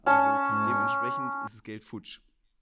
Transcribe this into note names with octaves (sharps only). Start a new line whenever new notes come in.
C#4 A5 C#6